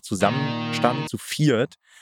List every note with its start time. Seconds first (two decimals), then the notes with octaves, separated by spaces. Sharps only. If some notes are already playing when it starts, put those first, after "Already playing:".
0.21 A#2 D#3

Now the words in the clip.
zusammenstanden, zu viert